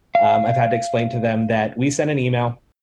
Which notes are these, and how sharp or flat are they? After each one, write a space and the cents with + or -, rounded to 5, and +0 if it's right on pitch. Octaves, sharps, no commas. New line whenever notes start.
F5 -25